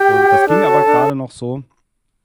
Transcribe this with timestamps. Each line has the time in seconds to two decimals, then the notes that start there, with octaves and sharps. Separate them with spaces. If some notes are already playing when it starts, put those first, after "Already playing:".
Already playing: G4 G5
0.11 F#4
0.29 C#5
0.48 D4 A4 A5
0.66 F#4 C#5
0.84 D4